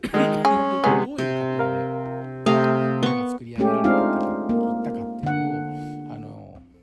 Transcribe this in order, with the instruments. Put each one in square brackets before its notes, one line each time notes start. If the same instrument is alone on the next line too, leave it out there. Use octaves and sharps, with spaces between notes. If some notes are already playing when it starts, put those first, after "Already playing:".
[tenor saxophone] D#3 [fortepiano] G#3
[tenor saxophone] C#4 [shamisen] G#4
[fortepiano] C3 G#3 B3 [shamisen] G#4
[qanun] C3
[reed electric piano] A#4 F5
[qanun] C3 F5 A#5 [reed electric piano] A3 G4 D#6
[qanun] B3 C#6
[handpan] G#3 A3 C#4 G4
G#3 C4 D4 D#4 F4 F5
A#3
D3 F#5